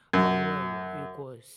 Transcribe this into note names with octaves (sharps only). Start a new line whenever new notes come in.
F#2